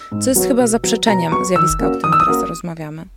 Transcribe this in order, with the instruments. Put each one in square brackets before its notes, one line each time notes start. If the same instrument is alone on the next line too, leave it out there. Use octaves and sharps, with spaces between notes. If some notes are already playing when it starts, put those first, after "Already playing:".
Already playing: [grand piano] E6
[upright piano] G#2
F#3 B3 F#4 C#5
B2
F#3 B3
[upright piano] B2 [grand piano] A#5
[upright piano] F#3 B3 [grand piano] C#6
[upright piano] D#3 [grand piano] E6
[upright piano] A#3 C#4 F#4 A#4
[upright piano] D#3 [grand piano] D#6
[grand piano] E6
D#6
[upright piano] A#3 C#4 F#4 A#4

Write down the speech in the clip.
co jest chyba zaprzeczeniem zjawiska, o którym teraz rozmawiamy.